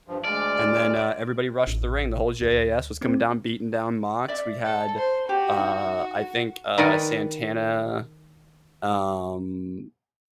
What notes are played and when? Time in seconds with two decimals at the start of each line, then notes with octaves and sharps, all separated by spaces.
0.08 G2 F3
0.25 D2 G#3 D5 F6
1.67 A1
2.41 D2
3.01 C4
4.28 D5 E5
4.64 A4
4.98 C5
5.29 F#4 G4
5.58 D#4
6.78 D#3 A#4 B4 D5 F#5 G#5